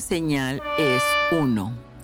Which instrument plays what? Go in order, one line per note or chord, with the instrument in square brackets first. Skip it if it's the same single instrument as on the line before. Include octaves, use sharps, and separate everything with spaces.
[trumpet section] D4 D5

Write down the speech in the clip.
señal es uno,